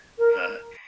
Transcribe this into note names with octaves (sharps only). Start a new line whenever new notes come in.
A#4